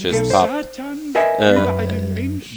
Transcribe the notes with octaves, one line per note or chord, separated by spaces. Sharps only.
B1 A4
C5
A#4 B4 D#5 E5 G#5
F#2 B4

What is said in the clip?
der acest fapt. Satan Uh, über einen Menschen